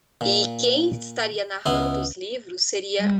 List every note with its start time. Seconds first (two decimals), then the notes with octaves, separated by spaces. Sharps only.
0.21 A#2
1.66 C#2 B3 E4 C6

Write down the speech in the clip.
E quem estaria narrando os livros seria Hum.